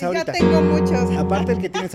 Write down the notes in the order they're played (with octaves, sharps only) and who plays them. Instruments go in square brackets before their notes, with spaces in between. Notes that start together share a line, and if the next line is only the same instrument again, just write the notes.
[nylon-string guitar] F2 F#3 G#3 A#3 C#4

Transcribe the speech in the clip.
Sí, ahorita. Ya tengo muchos. Aparte del que tienes